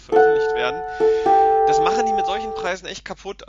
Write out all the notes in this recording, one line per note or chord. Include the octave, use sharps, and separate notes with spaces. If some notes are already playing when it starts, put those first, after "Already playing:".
A4 F#5
A4
G4